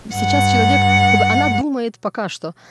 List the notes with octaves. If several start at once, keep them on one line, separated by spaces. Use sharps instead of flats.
G2 F#5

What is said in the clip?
Сейчас человек, как бы, она думает пока что.